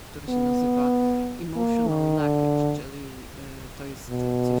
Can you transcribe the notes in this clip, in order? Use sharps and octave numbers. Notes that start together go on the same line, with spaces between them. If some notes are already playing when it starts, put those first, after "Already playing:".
B3
A#3
D#3
D3
B2